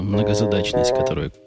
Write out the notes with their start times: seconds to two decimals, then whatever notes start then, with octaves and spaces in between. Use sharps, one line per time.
0.13 G#2
0.73 B2
0.93 C3